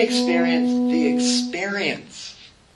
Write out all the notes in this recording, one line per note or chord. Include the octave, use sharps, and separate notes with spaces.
B3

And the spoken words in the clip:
experience the experience